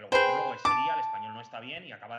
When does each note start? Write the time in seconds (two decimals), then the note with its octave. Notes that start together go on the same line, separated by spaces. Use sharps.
0.12 G#4 B4 C5 G5
0.65 A5 D6